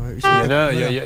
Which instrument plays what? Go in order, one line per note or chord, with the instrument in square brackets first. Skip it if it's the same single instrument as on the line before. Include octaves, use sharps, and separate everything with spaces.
[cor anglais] G4